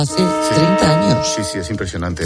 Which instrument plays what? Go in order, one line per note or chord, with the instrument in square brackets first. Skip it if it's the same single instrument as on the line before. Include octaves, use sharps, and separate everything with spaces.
[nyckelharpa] D#4 A4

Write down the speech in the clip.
hace 30 años. Sí, sí, es impresionante